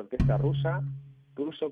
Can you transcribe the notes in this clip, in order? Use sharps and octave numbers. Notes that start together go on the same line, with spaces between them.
C#3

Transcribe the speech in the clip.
orquesta rusa, ruso,